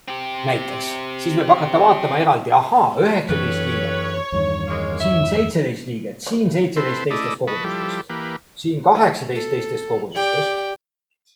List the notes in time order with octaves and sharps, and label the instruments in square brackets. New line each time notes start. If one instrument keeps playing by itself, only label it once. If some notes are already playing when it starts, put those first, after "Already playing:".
[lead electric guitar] C4 G4
[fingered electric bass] F#2 E3 D4 [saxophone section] A3 G4 B4 [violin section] C#5
[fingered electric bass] E2 G2 D#3
[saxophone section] G#3 A#3
E5
[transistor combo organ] C4 E4 A4 B4 C5
A3 E4 D5 D#5
B4 D#5 A5 B5 C#6
F3 G3 E4 G4 A4
E3 A#3 G4 B4
[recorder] A4
[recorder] G4 [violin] D5 G5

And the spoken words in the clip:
näiteks, siis võib hakata vaatama eraldi, ahaa, üheksateist liiget, siin seitseteist liiget, siin seitseteist teistest kogudustest, siin kaheksateist teistest kogudustest.